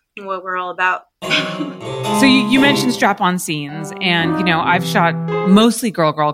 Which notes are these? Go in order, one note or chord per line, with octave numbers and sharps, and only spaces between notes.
D#3 E3 F#3 C4
A2 C3
C#3 G#3 E4 F#5 A5 D#6
C2 G#2 C#3 G4 A4
G3 F#5
F2 D#4 F#4 D5
C3 E3
G#4 C5